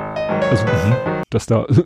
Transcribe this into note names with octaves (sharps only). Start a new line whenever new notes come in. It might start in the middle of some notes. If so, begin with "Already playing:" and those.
Already playing: G#1
D#5
G#2 D#3 F#3
C#5
G#1 B4
C5
D#3 F#3